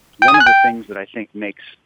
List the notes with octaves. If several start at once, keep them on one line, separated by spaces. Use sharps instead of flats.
G5
D#6
G#5
F#6
G5